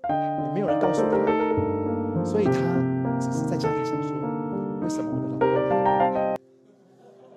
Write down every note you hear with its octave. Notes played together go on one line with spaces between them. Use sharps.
F5
D3 D#5 G5
D3
D#4 D5 F5
A#4 D5
A3 A4 C5
G4 A#4
D#4 A4
A#4
A4
G2
A#3
F3
C3 G4
C3
A#3
D#3
D#4 A4
D3
A#3
G3
D#4
C3
C4 G4 A#4
A#4 D5
G3 F5 A5
G5 A#5
C4 F5 A5
D#5 G5